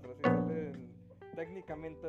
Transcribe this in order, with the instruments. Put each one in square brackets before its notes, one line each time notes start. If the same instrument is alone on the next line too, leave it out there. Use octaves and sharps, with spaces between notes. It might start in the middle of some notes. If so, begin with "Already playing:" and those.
[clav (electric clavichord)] A#1 B3 C#5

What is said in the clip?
pero sí salen técnicamente